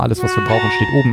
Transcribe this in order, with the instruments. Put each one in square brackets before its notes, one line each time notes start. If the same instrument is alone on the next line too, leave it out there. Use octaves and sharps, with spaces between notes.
[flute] F#4
[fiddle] A5 A#5